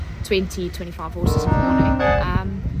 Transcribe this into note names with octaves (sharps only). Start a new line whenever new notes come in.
D3 D#3
D4 D#4
C4
G#4 C5 D5 F#5 G#5 A5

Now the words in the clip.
20, 25 horses in the morning. Um,